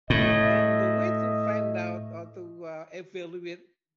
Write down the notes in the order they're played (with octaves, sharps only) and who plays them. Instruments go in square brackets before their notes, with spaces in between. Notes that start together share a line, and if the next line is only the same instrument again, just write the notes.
[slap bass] A2 [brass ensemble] D#5 E5